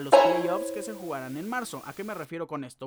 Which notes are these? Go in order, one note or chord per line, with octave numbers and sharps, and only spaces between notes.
E4 C5 C#5 G#5 A#5